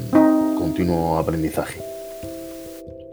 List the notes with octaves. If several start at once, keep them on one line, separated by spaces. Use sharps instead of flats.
C4 D#4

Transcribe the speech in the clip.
continuo aprendizaje.